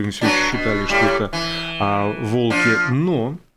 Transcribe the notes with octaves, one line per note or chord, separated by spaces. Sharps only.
F#3 B3 D4
B2
A2 G3
E3
F3 D4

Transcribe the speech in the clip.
Им все еще считали, что это а, волки. Но